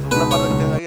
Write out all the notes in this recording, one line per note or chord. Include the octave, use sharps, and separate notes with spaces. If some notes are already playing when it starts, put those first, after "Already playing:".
Already playing: C#2
B2 G#3 D#4 B4
C#5
C#2